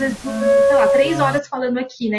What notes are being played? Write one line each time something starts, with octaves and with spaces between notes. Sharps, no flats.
A3
C#5
C#3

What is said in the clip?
vezes, um, sei lá, três horas falando aqui, né?